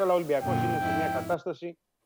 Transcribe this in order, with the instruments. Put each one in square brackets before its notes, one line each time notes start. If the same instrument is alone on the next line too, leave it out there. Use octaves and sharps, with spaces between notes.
[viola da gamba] F#2 A#2 D3 [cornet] G5
[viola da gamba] F2 G#2 E4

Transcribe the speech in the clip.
Αλλά ο Ολυμπιακός είναι σε μια κατάσταση